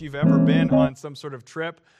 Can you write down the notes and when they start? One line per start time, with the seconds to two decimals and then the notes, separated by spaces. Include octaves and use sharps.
0.22 E3 G#3 A#3 C4 C#4
0.70 D2 C4 C#5 D#5 G#5